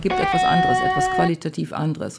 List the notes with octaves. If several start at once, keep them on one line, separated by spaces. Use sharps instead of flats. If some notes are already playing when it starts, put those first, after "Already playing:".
F#4
G4
F#4